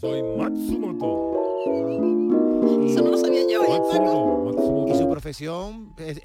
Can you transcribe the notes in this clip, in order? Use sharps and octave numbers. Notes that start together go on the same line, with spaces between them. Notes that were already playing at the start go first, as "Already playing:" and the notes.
E4 A4 C5 D#5
A3 C4 D#4
A#3 D4 F4
E4 G4 B4 D#5 G#5
F#4 A#4 C#5 E5 A5
C#4 E4 G#4 B4 E5
A3 D4 F4
B3 D#4 F#4 A#4 D#5
A#3 D4 G4 A#4
C4 F4 A4 D5
F4 A4 C5
E4 G4 B4 D#5 G#5
D#4 G#4 C5 E5 G#5
B3 D4 G4 B4
C4 E4 G#4 C#5 E5
C#4 F4 A#4 C#5 F5